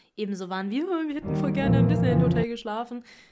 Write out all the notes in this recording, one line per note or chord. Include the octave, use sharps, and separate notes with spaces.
D#2 D#3 F#3 G3
A#1 D#2 A#2 E3 F3 A#3
F2 C#3 E3 F3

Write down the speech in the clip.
ebenso waren wie, "Oh, wir hätten voll gerne im Disneyland Hotel geschlafen.